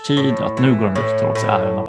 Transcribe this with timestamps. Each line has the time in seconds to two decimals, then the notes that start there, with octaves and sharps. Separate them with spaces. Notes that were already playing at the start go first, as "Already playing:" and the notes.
Already playing: A4
0.17 A2
0.57 E3
0.95 A2
1.35 A2